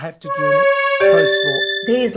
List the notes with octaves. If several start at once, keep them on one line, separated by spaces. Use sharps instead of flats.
C#5
G4 D5 A6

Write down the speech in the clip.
have to do it post for. There is